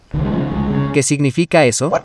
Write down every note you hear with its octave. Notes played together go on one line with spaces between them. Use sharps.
C#2 D#3
G#3
C#3 F3
C#2 G#3
C#3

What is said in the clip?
¿Qué significa eso?